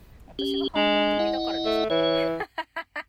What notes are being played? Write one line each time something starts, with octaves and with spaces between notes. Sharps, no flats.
C#4 G4
G#3 D4
E4 D#5 F#5
A3
E3 C#5